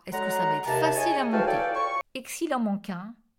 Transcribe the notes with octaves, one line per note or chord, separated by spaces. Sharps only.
D3 F#3 G#3 F#5 A#5
D#2 C3 A5
D#4 G#4 C#5 D#5 G#5
D2 E3 F#4 F5 G5 A5
F4 A4 C#5 D5 G5
C#6